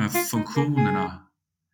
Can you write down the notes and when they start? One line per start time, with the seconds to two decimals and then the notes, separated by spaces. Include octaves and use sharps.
0.15 F4
0.35 D#4
0.56 A#3
0.77 G#4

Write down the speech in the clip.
här funktionerna